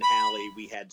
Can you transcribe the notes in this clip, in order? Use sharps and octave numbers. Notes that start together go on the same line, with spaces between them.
B5